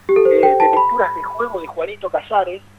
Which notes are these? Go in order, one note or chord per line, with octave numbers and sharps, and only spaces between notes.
G4
A4
C5
G5
A5
B5